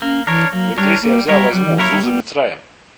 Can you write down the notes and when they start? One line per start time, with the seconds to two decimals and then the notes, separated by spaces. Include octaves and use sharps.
0.02 A#3 C#4
0.27 E3 D4 A#4 C#5
0.53 F#3 A#3
0.77 G3 D4 A#4 C#5
1.02 G3 A#3
1.28 G3 A#3 E4 A#4 C#5
1.53 F#3 G3
1.66 E3
1.78 F#3 A#3 E4 A#4 C#5
1.91 G3
2.03 G3 B3